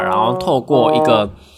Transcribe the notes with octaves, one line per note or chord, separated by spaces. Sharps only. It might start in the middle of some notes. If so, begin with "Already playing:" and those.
Already playing: F#3
D#3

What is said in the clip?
然后透过一个